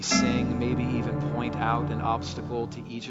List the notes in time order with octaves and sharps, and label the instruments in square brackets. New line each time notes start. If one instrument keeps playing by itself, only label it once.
[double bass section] F1 D3 F3 [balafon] G3 A3 C4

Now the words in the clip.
sing, maybe even point out an obstacle to each